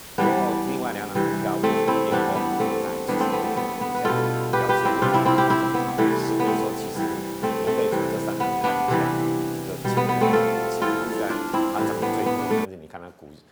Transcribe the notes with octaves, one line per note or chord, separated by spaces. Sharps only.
G2 E3 G3 B3 D4
C3 E3 G3
A3 C4
C4 E4
G2 E3 G3 B3 D4
B3
A3 C4
G2 E3 G3 B3 D4
A3 C4
B3
A3
B3
B3
B4
B2 G3 F4 A4
G4 B4
G4 B4
C4 E4
C3 G3 D4 F4
C4 E4
C4 E4
E4 G4
C4 E4
B3
C3 E3 G3 A3
B3
A3 C4
G2 E3 G3
A3 C4
A3 C4
C3 E3 G3
B3
B3 D4
C3 E3 G3
B2 G3
B3
B3
A3 C4
F4 A4
G2 E3 G3 F4 A4
D4 F4
C4 E4
A2 E3 G3
B3 D4
B3
D4
A3